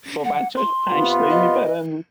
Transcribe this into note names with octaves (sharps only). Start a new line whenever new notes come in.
F#5
C6
C3 B3 F4
D#5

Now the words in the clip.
با بچه‌اش پنج تایی میپرن.